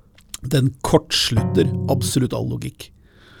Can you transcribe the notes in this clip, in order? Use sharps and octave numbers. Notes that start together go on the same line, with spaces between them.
G2 C3 F3 F#3